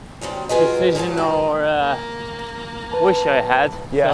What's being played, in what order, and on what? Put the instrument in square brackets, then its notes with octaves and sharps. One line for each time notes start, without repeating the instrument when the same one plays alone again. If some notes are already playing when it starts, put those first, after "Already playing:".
[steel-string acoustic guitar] C#3 F#3 G3 C4
F4 F#4 G#4 A#4 B4 D#5
G#2 F#3 G#4 F5 A5
G2 G#3 G5 A5
[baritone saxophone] A#3
[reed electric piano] B4 A5